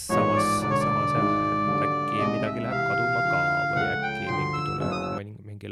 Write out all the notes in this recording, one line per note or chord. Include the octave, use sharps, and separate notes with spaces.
A1 G#2 F3 G#3 B3 C#5
D5
E1 D2 D3 D5
C#5
D5
G#1 G#2 D#3 G#3
D#2 D3 F#3
C2 B2 G#3 C4 D#4 D#5
E5
C2 C3 E3 F5
D2 D3 F3
C#2 C#3 F3 A3 F#5
G5
D2 D3 F3 C6
E6
F#1 F#2 C#3 F#3 B3 E6
D#6
E6